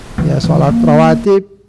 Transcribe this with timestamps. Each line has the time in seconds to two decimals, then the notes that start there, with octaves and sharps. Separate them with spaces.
0.18 E3
0.44 E3
0.69 A#3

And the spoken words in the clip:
ya sholat rawatib